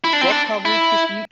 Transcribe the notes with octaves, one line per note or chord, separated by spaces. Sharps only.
E4
D4
C4
D4
E4